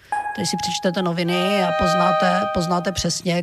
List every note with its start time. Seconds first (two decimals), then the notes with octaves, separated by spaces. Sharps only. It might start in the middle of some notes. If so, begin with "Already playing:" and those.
0.12 G#5
1.26 D#5 G5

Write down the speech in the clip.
Tady si přečtete noviny a poznáte, poznáte přesně,